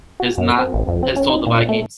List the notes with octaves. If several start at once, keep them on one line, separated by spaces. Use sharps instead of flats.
F#4
F#2
C4
A1
F2
C4
C#4
D#4
A#2
A3